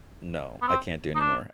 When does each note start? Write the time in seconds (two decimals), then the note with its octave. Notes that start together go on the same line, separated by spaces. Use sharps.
0.62 B3
0.68 C4
1.15 D#4
1.20 D4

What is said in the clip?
no, I can't do anymore.